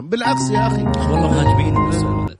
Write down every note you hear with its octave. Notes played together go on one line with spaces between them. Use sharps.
C3 A#5
C3
C2 A#5
G#3
D#2
D#2
D#3 G#5
D#2
G#1 A#5
D#3
G#2 C6
D#3